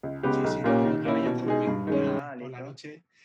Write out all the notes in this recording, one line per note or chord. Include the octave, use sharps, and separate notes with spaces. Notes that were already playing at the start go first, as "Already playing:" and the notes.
C#2
C#3 G#3 B3 G4
B1
A#2 A#3 C#4 G4
D#3
A#3 C#4 E4
B2
G#3 D#4 G#4
G2
D#3 G#3 C#4